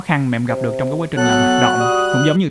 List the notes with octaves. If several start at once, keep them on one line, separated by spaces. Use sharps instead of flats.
C3
F#3 B3 F#4 A4 F#6
G3 D#6